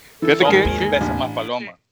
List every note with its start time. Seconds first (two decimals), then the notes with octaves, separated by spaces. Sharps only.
0.22 E3 A4
0.45 G#2 A#4 G#5 D#6
0.65 D#2
1.01 A1 D4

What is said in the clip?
Fíjate Son que, mil que veces más paloma.